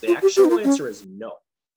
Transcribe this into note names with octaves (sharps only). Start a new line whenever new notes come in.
F4
G4
G4
D#4
F4
C#4